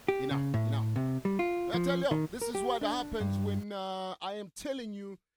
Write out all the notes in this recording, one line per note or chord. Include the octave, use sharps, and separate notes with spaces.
G4
C#3
A2
C3
G3
F4
F3
D#3
A#4
G4
D4
G2